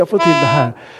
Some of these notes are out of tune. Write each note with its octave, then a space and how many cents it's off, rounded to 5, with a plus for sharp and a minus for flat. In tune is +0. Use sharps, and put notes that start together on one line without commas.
E4 +30